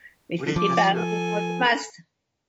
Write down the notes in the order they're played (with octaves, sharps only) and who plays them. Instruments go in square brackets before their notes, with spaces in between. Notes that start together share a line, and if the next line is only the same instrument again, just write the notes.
[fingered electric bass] F3 [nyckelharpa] D6
[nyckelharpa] A4 G#5